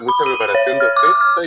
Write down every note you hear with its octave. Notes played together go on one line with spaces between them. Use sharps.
B5
D#7
C#5
F6
D6
F6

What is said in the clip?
mucha preparación de oferta